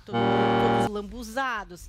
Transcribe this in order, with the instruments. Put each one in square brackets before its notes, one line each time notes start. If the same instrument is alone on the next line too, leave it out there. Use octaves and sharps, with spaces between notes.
[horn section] A#2 G3 C#4